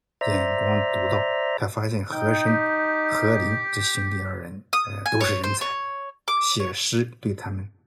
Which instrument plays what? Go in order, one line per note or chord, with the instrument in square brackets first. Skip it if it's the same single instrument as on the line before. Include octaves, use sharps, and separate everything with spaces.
[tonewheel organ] C5 D5 E5 A#5
[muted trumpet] D#4 [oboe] G5
[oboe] G4
[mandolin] D#6
G#5
C#5
C5
C#5
D6
C#5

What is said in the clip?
眼光独到，他发现和珅、和林这兄弟二人，呃，都是人才，写诗对他们。